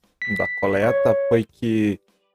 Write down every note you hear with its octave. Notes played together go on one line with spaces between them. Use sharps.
B6
C#5